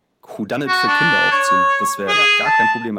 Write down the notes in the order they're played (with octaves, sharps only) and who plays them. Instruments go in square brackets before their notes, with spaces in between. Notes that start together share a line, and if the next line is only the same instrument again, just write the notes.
[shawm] F#4
D4
C#5
G#4
A5